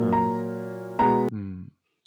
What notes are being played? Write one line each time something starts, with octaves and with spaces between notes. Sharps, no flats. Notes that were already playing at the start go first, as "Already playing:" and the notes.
Already playing: A#2 F#3 A#3
A#5
B2 G#3 B3 A#5